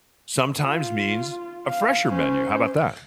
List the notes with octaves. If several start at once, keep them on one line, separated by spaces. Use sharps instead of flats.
F4
F5
C#4 C5